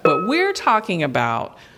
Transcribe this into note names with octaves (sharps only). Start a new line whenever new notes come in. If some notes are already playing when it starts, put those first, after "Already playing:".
A#4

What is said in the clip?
But we're talking about